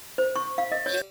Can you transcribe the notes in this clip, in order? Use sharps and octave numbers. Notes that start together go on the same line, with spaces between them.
C5
C#6
F5
D#5
C#5